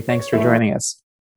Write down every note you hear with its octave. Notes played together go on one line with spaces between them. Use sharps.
C#5
A2 E3 A3 E5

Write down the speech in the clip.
Thanks for joining us.